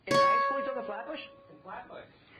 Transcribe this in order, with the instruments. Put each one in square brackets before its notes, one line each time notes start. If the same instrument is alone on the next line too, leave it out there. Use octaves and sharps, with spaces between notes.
[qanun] C#5 C#6